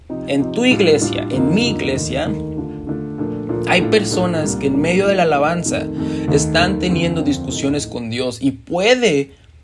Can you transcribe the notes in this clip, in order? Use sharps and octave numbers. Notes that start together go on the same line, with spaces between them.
C3 F3 C4 D#4
C3 F3 C4 D#4
A2 G3 D4 F4
A2 G3 D4 F4
F2 D3 F3 A#3 D#4
F2 D3 F3 A#3 D#4
D#2 D#3 A3 D#4
D#2 D#3 A3 D#4
D3 A3 D4 F4
D3 A3 D4 F4
A#2 F3 A3 D4
A#2 F3 A3 D4
A2 A3 D4 F4
A2 A3 D4 F4
C2 A#2 G3 A#3 D4
C2 A#2 G3 A#3 D4
A#2 F3 A3 D#4
A#2 F3 A3 D#4
F2 D#3 A3
F2 D#3 A3
D#2 D#3 A3
D#2 D#3 A3
F2 D3 F3 C4 F4
F2 D3 F3 C4 F4
A2 A3 D#4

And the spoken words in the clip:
En tu iglesia, en mi iglesia, hay personas que en medio de la alabanza están teniendo discusiones con Dios y puede